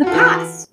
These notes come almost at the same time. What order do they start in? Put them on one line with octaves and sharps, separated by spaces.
F#4 F4 A4 E3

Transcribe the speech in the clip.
the past.